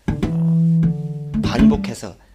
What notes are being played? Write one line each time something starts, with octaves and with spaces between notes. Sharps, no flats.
D3
E3
D3
A3
G3
A3
G3